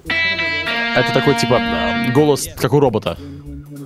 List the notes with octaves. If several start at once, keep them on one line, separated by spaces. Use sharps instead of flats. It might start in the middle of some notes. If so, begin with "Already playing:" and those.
E4
E4
A#3